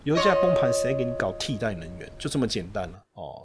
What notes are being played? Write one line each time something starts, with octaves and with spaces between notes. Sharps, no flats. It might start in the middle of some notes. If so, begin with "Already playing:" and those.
F4 C#5 D#5